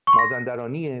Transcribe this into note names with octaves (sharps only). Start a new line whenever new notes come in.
C#6
C6
A#6